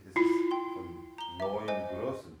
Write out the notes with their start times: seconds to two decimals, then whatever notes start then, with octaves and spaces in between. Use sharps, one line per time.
0.16 E4 F4
0.51 G5 C6
1.18 A#5 G7
1.40 E5 D6
1.68 C5 D#5 G#5